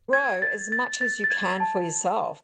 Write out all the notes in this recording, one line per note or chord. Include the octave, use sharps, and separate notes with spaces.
G#6
A6
A6
A6
A6
G#6
A5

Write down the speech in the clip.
Grow as much as you can for yourself.